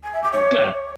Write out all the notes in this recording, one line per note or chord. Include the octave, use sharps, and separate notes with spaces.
G#5
E5
D6
C#5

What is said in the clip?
Claro.